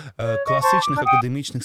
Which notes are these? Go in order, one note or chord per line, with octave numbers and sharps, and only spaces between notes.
C#5
D#5 C#6
C5 A5 C#6
D6
D4
F#5 G5 D#6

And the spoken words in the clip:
е, класичних академічних